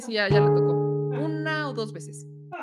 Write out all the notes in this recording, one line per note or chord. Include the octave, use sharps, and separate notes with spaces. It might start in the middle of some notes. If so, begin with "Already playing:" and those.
D3 G#4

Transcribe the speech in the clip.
sí, ya, ya le tocó. Una o dos veces.